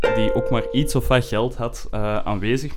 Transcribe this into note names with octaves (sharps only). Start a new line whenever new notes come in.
A#4 C5 A5